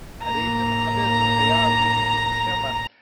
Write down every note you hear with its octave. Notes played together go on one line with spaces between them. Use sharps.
A2 A#3 A#5